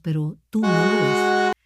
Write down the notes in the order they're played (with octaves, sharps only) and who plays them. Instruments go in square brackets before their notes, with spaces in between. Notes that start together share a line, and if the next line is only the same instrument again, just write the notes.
[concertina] G#3 F#4 F#5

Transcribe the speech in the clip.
pero tú no lo ves?